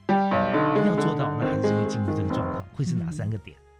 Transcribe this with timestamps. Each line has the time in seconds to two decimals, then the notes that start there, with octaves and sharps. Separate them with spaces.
0.09 G3 G4
0.31 B1
0.53 D3 D#4
0.75 G#3
0.98 D3
1.20 D3
1.42 D#3 C4
1.64 G#3
1.86 G#3
2.08 D#3
2.30 F1 C4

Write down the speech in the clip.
啊，一定要做到，那孩子就会进入这个状况，会是哪三个点？